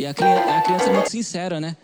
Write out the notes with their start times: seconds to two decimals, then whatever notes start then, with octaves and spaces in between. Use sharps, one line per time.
0.18 A#4 G5
0.36 F3 E4 F4
0.48 A5
0.65 F#3
0.79 A#3 B3 C#4 D#4
0.93 C3 G#4 C#5 D#5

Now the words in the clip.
E a criança, a criança é muito sincera, né?